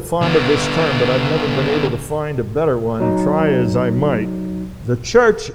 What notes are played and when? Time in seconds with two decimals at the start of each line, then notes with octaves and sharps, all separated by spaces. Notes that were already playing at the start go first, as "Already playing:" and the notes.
0.22 D3 B3
3.00 F#3 D#4